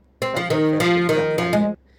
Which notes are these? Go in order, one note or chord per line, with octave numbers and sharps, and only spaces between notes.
C4
F3
D#3
F3
D#3
F3
G#3